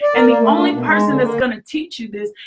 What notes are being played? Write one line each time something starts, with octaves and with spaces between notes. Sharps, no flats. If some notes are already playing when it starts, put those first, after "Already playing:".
D5
A#4
A#3
A3
D4
B2
G#3
D3
A#3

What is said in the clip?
And the only person person that's going to teach you this